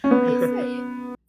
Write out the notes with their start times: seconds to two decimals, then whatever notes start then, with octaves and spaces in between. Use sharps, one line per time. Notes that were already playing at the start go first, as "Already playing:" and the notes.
0.04 C#4
0.11 B3